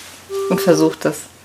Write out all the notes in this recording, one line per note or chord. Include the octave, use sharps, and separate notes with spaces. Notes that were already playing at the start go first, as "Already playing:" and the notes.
G4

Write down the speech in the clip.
und versucht das.